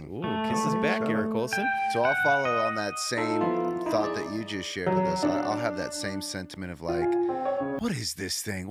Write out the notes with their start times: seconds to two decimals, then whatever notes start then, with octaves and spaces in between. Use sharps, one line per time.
0.24 A3
1.53 G5
2.05 F#5
2.45 D#5
3.17 D#4 F4 A4
3.41 F3 B3 E4 F4 E5
3.86 D#4 E4 D#5
4.00 G#4 D5
4.86 F#3
5.23 D4
6.89 F4
7.02 G#5
7.29 C4
7.45 C#5
7.60 C#3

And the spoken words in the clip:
Hmm. Ooh, kisses right, back, Eric out. Olson. So I'll follow on that same thought that you just shared with us. I, I'll have that same sentiment of like, what is this thing?